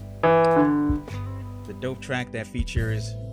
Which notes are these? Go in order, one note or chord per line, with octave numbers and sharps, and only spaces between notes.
E3
D3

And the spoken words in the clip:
The dope track that features